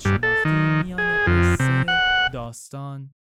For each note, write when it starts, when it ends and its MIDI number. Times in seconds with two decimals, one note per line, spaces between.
0.05 0.16 43
0.23 0.44 69
0.45 0.81 51
0.98 1.26 68
1.27 1.55 41
1.59 1.82 48
1.88 2.27 78